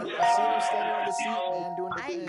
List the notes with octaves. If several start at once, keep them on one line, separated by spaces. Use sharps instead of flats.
F5 F#5 A#5